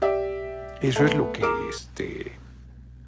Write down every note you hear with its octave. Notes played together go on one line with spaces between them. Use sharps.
G4 D5 E5
A3 B3
G#4 A#4 D6 E7